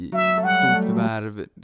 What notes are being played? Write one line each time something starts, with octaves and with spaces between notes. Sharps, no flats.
F#3 E5
A3
G3 F#5
A3